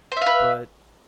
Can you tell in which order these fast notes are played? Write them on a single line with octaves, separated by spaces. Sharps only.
C5 E5 F5 B4